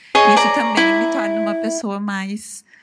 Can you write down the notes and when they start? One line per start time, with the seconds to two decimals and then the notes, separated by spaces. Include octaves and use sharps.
0.15 G#4 C#5 D#5
0.37 D5 A#5
0.77 E4